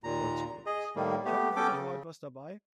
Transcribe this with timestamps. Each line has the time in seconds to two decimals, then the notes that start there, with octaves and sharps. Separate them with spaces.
0.04 D#2 A#2 A#5
0.66 G#4 D#5
0.96 A2 D#3 G3 A#3
1.25 A3 B3 G4
1.56 B3 C#4 A4 G5 D6
1.72 C#3